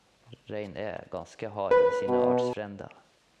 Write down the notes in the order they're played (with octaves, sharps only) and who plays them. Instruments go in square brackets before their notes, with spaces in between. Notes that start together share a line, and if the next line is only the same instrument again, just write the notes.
[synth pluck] B4
[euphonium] B2